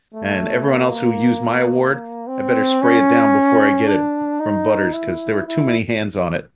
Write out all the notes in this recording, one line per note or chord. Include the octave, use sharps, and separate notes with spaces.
A3
A#3
C4
C#4
D4
D#4
E4
E4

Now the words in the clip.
and everyone else who used my award, I better spray it down before I get it from Butters because there were too many hands on it.